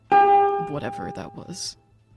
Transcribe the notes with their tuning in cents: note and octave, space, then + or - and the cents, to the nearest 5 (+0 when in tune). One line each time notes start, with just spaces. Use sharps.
G4 +35